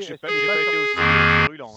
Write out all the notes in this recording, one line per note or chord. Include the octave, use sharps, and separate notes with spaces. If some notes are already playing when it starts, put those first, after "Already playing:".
G#4
F2 D#3 A#3 G#4